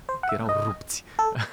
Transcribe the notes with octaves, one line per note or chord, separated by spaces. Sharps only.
C5
F#5
E5
D#5
A4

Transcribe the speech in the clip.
că erau rupți.